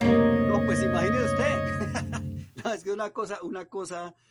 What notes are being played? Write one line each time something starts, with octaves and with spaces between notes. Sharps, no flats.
F#1 D2 C3 A#3 C#5 D#5